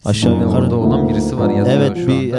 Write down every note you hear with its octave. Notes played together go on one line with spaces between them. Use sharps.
F#1 F#2 F3 A#3 D#4
D2 D3 F3 A#3 D#4
G#2 F3 B3 D4
F3